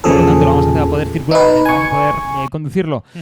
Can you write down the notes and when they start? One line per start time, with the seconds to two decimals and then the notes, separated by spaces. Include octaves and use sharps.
0.04 E2 A#2 C#3 F3 G#4 A4
1.31 D#4 B4
1.65 G#5 C#6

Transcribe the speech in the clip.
por lo tanto lo vamos a hacer a poder circular, eh, vamos a poder conducirlo